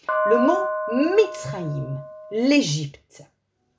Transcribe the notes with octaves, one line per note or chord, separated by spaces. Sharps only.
D#5 C6 D6 F#6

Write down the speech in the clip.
Le mot Mitzrayim, l'Égypte.